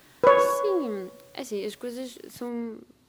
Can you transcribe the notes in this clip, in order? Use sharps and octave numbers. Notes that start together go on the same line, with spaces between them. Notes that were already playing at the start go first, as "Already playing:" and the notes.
B4 C#5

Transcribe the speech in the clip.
e- Sim, é assim, as coisas são